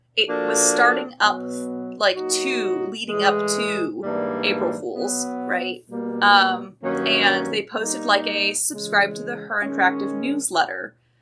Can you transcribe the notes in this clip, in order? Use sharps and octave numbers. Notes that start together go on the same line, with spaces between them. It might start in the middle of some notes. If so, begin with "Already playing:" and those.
F3 A#3 D4 F#4 A4
B2 F#3 B3
F#3 A#3 D#4 F#4
A2 E3 G#3
G#2 E3 G3 A#3 D4
B2 F#3 B3
B2 G3 A#3
G2 D#3 F#3 A#3 C#4
G3 A#3 D#4
C#3 E3 G#3
D#3 G#3 C#4